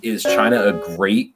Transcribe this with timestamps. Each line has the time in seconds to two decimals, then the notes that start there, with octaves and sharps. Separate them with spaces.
0.25 C#4 F#4 C5 D5
0.56 G#4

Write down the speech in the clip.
is China a great